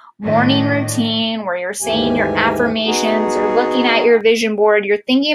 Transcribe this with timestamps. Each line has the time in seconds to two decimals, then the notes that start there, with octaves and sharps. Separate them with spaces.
0.23 A2 D#3 A3 D4 D#5
1.82 D#2 G#2 E3 A3 G4 G#5
2.85 B3 D#4 F#4 G#4